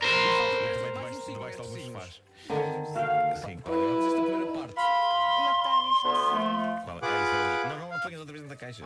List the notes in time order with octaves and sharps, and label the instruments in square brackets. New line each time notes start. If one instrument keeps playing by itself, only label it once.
[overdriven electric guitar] A#4 C5
[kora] D3 D#3
[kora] F#4 G5 [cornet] F5
[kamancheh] E4 B4
[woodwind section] F5 B5 [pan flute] C6
[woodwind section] D2 B3
F3 A3
[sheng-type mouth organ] F4 G#4 B4 F#5 D6
F5